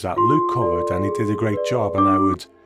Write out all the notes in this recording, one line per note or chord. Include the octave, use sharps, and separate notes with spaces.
F4 C6
A4 D5
G#4
B4 D5
D4 D6